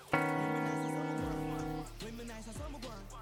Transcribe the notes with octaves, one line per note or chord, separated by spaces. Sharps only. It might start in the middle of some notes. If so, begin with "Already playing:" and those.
D#3 B3 C#4